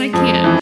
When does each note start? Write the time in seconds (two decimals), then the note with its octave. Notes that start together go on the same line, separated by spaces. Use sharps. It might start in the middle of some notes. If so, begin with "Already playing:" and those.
Already playing: G#3
0.13 F2
0.44 E3